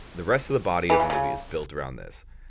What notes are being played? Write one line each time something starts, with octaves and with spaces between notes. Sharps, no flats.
E3
C#3
C#3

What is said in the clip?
The rest of the body of the movie is built around this.